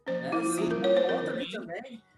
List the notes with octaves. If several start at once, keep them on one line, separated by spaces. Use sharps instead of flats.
F3 A#3 C#4 C5
E4
G3 A#3 C#4 F4
A#4
C#5
C5
F3 C4 A#4